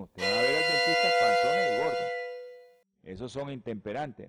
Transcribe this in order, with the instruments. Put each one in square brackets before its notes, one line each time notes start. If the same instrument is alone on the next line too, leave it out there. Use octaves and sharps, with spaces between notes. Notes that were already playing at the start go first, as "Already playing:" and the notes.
[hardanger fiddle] B4 F5